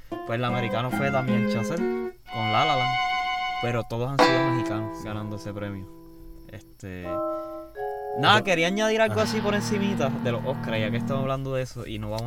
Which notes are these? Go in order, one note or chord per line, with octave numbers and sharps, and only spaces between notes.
F4
G2 B3 C5
F2 G#2 F5 G5
G#3 G4 C5
A#3 F#4
F#5 C6
E3 E4 G4
E4 D5 D#5 G5 C6 E6
G#4 C#5 F5 F#5 G#5
C4 E4 F5
D#2 A#2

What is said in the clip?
pues el americano fue Damien Chazelle con La La Land, pero todos han sido mexicanos ganando ese premio. Este Nada, Yo- quería añadir algo Ajá. así por encimita de los Oscars, ya que estamos hablando de eso y no vamos